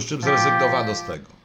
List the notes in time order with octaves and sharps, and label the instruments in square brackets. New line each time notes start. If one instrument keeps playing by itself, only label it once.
[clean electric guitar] F3 G4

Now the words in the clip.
z czym zrezygnowano z tego.